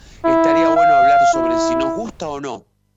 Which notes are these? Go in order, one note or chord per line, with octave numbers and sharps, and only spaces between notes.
E4
F5
E4